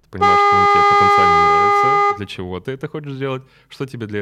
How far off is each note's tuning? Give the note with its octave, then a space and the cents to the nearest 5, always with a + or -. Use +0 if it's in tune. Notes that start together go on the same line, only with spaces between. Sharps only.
G#4 -35